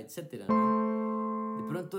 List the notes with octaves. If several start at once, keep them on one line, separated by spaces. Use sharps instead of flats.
A3 C5 C6